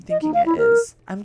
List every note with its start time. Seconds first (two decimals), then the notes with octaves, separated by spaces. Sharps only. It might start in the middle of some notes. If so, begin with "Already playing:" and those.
0.10 D#5
0.22 D#4
0.33 F5
0.45 E4
0.57 A#4